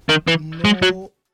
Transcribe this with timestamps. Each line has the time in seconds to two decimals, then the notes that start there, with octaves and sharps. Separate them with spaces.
0.09 D#3
0.28 E3
0.65 G#3
0.83 F#3